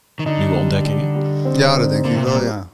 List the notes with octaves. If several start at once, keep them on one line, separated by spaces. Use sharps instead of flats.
D#3
D3 D#4
G3
G3
G3
C4
C4
D3 A#3
C3
A#2
G3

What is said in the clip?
nieuwe ontdekkingen? Ja, dat denk ik wel, ja.